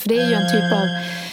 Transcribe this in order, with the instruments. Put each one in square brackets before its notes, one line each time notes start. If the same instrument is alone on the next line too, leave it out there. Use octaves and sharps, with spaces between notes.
[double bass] F3 [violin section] F5 G6 G#6